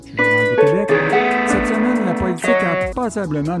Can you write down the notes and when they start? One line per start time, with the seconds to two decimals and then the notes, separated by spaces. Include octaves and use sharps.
0.19 D4 B4
0.58 A4 C5 C#5
0.89 C3 D#3 E3 G#4 C#5 D5
1.13 A3 B3 G#4 F#5
1.50 D4 D5
2.44 F#3 C#5 D#5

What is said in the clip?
du Journal de Québec. Cette semaine, la politique a passablement